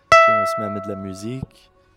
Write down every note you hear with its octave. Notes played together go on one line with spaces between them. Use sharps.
E5